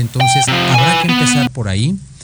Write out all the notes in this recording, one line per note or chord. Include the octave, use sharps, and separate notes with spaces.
G5
C3 F3
B4 G#5
B3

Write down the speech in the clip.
Entonces, habrá que empezar por ahí,